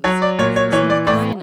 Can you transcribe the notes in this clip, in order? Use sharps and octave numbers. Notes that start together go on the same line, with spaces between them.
F#3 C#5
D5
A#2 C#5
C#5
E3 C#5
D5
A2 D5